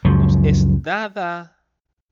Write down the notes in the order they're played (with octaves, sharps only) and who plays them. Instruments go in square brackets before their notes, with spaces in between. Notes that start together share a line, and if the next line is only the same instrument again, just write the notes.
[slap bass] C#2 F#2 F3 F#3